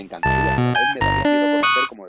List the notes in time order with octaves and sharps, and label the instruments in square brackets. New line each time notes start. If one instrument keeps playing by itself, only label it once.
[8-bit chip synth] C2 A5
B2
G#5 G6
G1 A#5
D4
C#6 D#6 F#6